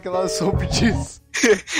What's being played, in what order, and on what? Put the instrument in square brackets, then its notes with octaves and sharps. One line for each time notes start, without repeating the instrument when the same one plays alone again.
[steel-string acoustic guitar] G4 A4 D#5
[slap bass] C2 F2 C3 [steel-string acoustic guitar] D#3 C#5
[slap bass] D1 E2 C#3
[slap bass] D#2 B2 C#4 [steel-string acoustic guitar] D5 A#5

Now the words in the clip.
que ela soube disso.